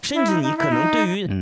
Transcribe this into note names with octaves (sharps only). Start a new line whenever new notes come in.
E4
D#4
D#4
E4
D#4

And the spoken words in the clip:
甚至你可能对于